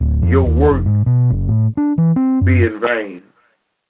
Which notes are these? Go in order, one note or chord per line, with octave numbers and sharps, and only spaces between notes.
D1
F2
D#2
F1
G#2
B2
F#1
A2
D4
E3
C4
F#2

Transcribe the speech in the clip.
your work be in vain.